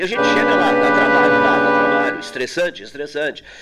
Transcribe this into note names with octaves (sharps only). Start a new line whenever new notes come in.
C#3 G3 A#3 D4 G4 B4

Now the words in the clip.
A gente chega lá, dá trabalho, ah. dá, dá trabalho. Estressante, estressante.